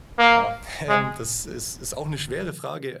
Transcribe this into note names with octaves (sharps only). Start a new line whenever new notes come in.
A#3
G#3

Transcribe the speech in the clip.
Ja, ähm, das ist, ist auch eine schwere Frage.